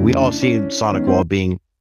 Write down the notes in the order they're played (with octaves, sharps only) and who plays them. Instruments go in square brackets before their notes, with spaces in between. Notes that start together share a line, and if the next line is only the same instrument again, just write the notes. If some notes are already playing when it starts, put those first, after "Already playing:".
Already playing: [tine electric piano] F2 C#3 E3 A3 C#4 [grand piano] E4
[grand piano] D4
C#4
[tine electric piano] D#3 G#3 B3 D#4 [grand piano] C#4
[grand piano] C4